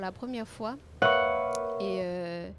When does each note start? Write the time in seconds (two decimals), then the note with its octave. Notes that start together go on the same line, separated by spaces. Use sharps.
1.02 A#3 B4 C#5 E5 F#5 C#6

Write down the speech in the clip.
la première fois. Et,